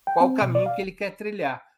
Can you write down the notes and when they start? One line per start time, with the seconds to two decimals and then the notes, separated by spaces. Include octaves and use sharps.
0.07 G5
0.20 C4
0.42 B2
0.55 D5
0.66 F5